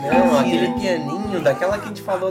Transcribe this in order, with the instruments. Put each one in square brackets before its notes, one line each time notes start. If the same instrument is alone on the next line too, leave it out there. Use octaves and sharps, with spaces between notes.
[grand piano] A#3 B3 G5 A5 D#7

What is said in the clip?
Não, assim, aquele né? pianinho, daquela que a gente falou